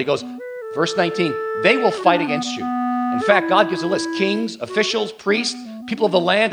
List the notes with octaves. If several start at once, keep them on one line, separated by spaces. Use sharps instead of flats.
B3
B4
A4
A4
F#4
E4
D4
B3
B3
B3
A4
F#4
E4
F#4
A4
D4
B3
B3
A3
B3
D4
B3